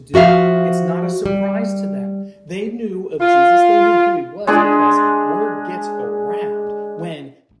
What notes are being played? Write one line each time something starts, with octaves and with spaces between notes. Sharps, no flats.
F3 F#4 E5 F5
G3
F4
G#3 D4 G#4